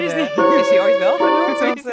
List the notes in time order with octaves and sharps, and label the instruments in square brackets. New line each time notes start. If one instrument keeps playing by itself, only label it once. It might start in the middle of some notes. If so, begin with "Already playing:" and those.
Already playing: [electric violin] D5
[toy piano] E4 G4 C5 [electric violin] C#5
[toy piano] E4 G4 C5 [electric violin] D5